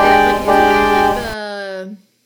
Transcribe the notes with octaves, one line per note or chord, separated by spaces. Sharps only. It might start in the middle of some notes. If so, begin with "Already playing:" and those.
Already playing: G#3 D4 G4 D5 G5
G#3 D4 G4 D5 G5